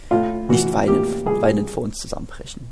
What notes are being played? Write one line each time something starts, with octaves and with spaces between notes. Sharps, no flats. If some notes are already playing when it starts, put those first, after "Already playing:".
A2 F4
E3 F#4
A#3 G4
G3 G#4